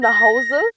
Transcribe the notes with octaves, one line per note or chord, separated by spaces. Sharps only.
A#6